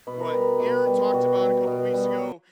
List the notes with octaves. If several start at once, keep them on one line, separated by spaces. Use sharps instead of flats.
B2 B4
A#4
G3 B4
B2 G4
G3
B2 F#4
G3
B2
G3